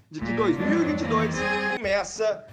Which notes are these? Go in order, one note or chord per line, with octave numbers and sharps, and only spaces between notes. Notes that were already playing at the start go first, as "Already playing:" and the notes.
A#2
F2 G#2 F#3 D4
D#3 E3 A#3
G3 C4 G#4